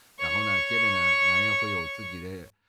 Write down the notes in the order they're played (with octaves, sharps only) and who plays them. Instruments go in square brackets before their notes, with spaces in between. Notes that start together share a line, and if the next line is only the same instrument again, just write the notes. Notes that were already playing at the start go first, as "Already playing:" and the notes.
[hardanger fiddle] C#5 C#6